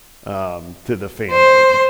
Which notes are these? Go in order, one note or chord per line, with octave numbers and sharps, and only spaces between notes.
C5